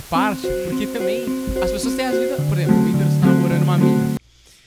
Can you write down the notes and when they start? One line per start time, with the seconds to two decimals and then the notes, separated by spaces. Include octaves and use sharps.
0.15 C4
0.44 F#4 C5
0.72 C4
1.00 F#4 C5
1.27 C4
1.56 F#4 C5
1.83 C4
2.11 F#4 C5
2.38 D3
2.67 F#3 A3 C4 F#4
2.94 D3
3.22 F#3 A3 C4 F#4
3.51 D3
3.78 F#3 A3 C4 F#4